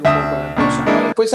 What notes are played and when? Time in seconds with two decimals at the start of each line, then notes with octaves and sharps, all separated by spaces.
0.05 D2 E5 D#6
0.57 C#2 A#2 D4 C#6
0.86 G#3 A#3 D4 E4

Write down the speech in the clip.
un poco la cosa. ¿no? Después